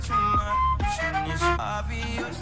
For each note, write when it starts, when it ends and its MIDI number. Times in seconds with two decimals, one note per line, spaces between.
0.10 0.39 87
0.47 0.72 84
0.81 0.96 80
0.97 1.09 76
1.13 1.25 79
1.27 1.37 64
1.39 1.50 65